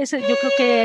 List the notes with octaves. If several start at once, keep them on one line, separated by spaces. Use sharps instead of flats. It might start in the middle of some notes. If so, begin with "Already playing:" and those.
C#5